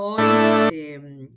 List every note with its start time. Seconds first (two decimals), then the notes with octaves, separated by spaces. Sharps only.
0.18 A2 A3 D4 E4